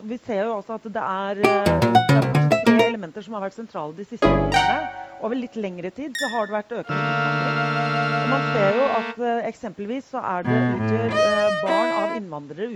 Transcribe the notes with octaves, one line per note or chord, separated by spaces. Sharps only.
G4
E2
A#2
F#5
C#3
C2
D3
E5
A#3
A#4
G1 C#4 E4 G#4 D5
F#5 G5 A#5
A6 A#6
D3 A3 A#3 F5 E6 F6
B2
A2
D#5
E4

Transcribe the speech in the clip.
Og vi ser jo også at det er, eh, det er vel kanskje tre elementer som har vært sentrale de siste årene. Over litt lengre tid så har det vært økende innvandring. Og man ser jo at uh, eksempelvis så er det utgjør uh, barn av innvandrere